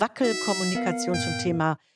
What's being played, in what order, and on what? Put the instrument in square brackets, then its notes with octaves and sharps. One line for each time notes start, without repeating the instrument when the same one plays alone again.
[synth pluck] D#4 F#4 [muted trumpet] E5
[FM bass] B3 [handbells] A#4 F5 [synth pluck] C#7
[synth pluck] G2 A#2 [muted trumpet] G5